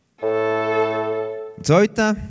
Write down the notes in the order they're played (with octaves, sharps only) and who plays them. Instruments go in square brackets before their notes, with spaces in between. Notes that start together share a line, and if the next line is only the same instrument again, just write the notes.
[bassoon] A2 [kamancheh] A4